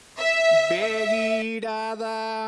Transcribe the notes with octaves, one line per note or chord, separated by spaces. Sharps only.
E5
E5